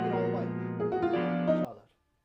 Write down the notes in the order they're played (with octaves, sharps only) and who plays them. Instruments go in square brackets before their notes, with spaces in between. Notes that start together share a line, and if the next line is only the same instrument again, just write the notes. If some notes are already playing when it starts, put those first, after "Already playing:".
Already playing: [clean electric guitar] A#2 F3 G#3 B3 [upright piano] F#4
[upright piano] A#4
G#4
F#4
F4
[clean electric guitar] F3 B3 D4 G#4 D5
[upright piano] D#4